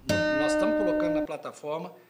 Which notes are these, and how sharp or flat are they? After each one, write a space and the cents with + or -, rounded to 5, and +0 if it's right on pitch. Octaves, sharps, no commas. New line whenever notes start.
D#4 -35